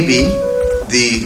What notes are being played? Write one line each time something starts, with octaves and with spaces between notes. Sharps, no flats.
C#5
B4